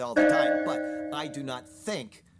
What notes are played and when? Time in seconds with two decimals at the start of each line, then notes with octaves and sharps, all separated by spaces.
0.16 D#4 C5 D5 D#5 F5 G5